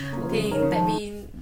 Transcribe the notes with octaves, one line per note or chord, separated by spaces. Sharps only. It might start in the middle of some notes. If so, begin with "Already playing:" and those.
Already playing: C#3
A#3 F4
G#3
D#4 A#4 C#5
C#3
D#3 F3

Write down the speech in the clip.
Ừ. thì tại vì